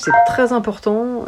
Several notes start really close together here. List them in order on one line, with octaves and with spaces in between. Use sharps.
F6 G6 A#5 F5